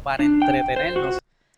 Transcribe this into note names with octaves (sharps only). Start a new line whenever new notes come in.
D4
G5
C5
F#4